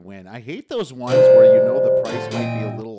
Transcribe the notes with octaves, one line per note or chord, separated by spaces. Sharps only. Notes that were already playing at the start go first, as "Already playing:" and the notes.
C3 F3 G3 G#3 D#4 C5
A2 D3 F3 B3 A4
A#2 E3 E4 D#5 G5